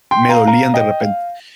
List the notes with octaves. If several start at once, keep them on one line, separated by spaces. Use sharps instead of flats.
G5 C6
F5 A#5
F5 A#5
D#5 G5
F5